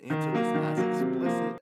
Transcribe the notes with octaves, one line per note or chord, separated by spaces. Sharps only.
D#3
F#3 A#3
D#3
F#3 A#3
C3
F3 A#3